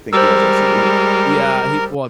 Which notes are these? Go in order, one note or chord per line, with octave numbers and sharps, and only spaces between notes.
G3 G#3 A#4 C5 E6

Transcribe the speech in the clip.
think he has OCD. Yeah, he well